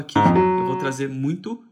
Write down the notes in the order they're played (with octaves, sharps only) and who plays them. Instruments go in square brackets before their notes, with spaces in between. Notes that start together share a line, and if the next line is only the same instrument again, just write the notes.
[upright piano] G#2
F2
F#3